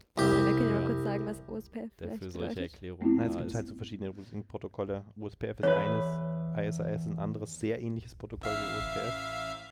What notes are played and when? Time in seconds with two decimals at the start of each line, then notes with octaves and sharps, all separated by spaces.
0.18 C2 G4
3.01 A3 B3 C4 E4 F4
5.63 E2 B4 C#5
8.42 A1 E5 F5